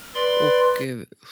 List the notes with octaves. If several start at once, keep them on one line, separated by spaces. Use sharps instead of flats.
B4 D5 C6